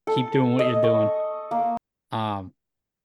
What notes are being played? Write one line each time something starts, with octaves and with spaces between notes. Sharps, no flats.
A4
D#5
C#6
A#3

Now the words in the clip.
Keep doing what you're doing. Um,